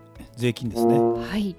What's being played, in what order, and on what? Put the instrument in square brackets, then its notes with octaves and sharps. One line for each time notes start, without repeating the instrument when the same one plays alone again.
[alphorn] A#2